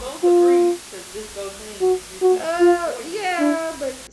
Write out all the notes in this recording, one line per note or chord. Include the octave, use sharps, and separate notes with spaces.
F4
F#4
F#4
F4
D4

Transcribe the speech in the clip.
both agree to just go clean your teeth? Uh, before yeah, but